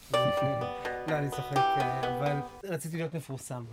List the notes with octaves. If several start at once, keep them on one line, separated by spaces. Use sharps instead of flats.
G3 D5
G3
B3
B2
B2
B3
E3 G4
B3
B3
B3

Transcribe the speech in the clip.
אני, לא, אני צוחק, אבל רציתי להיות מפורסם.